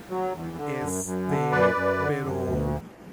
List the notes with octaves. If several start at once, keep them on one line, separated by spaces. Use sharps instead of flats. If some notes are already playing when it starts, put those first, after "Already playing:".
F#3
E2
D3
F#2
F#2
D3
F#2 B4 D5
F#2
D3
F#2
D2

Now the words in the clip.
Este, pero